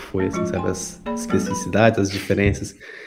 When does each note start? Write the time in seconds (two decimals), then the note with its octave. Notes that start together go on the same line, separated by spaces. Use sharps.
0.18 A3 C#4
0.33 F3 G#3 E4 F4 D#5
0.55 G5 G#5 C6
1.06 A#3 G#4 D5 B5
1.29 F#3 G#3 B3 D4 A4
1.46 B4 B5